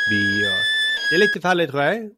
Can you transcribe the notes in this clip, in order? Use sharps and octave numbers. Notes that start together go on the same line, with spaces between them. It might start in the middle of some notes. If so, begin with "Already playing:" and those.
Already playing: G#6
A6
G#6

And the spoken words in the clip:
by. og Det er litt tilfeldig, tror jeg.